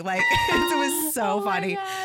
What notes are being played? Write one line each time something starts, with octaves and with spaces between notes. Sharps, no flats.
A#5 B6
F4